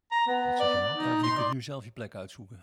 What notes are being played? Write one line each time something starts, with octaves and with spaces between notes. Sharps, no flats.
A#5
B3
D5
D#4
C6
D5